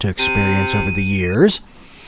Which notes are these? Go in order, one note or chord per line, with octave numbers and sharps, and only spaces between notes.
C3 D#7